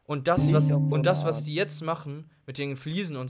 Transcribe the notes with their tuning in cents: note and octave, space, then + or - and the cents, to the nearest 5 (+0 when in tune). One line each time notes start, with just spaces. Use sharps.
D3 +25 C4 +40